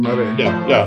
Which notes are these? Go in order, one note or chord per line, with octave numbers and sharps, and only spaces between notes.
A2
F3 C5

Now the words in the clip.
Marais. Yeah, yeah.